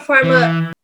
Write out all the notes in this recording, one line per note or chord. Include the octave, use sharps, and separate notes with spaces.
E3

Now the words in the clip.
forma